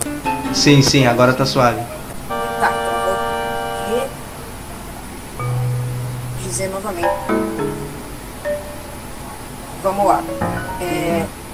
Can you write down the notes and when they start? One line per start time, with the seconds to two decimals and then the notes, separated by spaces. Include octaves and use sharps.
0.05 D4
0.24 C#3 C4 G#5 A5
0.44 G3 A#3 C4 C#4
0.68 B4 C#5
0.96 D#4 C#5
1.38 G#3
2.30 A#3 D5 G5 D6
5.40 B2
7.03 C5 D5 G5 G#5 A#5 B5
7.29 G#3 A#3 E4 F#4 A4
7.58 D3 D4 G#4
8.45 D5
9.85 C#6
10.01 E3
10.28 C#5
10.41 A#1
10.57 F#6
10.68 A#5
10.90 D#3
11.10 G2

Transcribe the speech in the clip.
sim, sim, agora tá suave. Tá, então vou dizer novamente. Vamos lá. É,